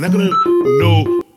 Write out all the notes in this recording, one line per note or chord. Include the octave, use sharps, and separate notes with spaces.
F#3
E6
F4
G#4
G#2
F4